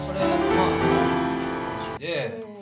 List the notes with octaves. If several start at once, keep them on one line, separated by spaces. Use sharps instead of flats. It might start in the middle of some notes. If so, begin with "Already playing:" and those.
Already playing: D2 D3
D2 D3 E4
F4
G4
F1 F2 E3 A4
F1 F2 E3 G4
E4
F4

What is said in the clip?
それあのまあまさによく聞く話で、